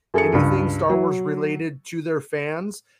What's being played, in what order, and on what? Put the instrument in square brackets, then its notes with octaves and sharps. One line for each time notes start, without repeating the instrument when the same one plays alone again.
[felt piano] F#2 G#4 A4 G#5 C#7
C#2 G2
F#3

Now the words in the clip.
anything Star Wars related to their fans.